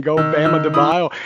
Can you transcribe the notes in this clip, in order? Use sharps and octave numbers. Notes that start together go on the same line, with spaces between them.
D#3 E6
D#3 E6
E4 D#6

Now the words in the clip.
go, Bam Adebayo.